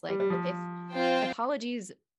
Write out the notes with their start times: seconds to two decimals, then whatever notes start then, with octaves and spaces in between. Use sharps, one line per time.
0.09 G3
0.20 G3
0.30 F3
0.93 C4 F4 C5 G5